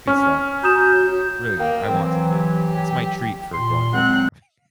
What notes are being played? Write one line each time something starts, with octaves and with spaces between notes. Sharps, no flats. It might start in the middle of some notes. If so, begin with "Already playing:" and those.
C#4 C#6 F6
F#4 A#5 D#6 G6 E7
A#3 G5
E3 F#3 C4
G4
A#2 C6
F#3 G#3 C4 F#5 F#6